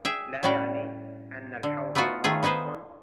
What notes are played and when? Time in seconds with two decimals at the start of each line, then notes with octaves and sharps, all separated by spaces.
0.05 G#4 E5 G5
0.43 A2 G3 C#4 F#4 D5 G5
1.63 D3
1.95 A3 B3 D#4 F4 F#4
2.24 D#3 A3 F4 G#4
2.43 B3 D#4 G#4 B4 C5